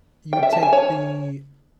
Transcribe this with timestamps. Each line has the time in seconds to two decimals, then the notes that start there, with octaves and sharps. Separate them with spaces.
0.33 G5
0.43 E5
0.53 A5
0.63 G#5
0.73 C#5